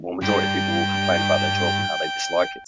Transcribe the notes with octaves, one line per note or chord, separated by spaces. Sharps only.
G2 G5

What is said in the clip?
Well, majority of people will complain about their job and how they dislike it and